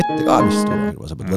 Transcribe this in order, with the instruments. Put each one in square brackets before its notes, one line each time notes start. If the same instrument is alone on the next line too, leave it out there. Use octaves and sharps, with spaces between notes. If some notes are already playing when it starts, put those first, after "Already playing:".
Already playing: [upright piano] G#5
D#3
G#3 C6
G#3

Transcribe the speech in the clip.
ette ka, mis turvafirma sa pead mm.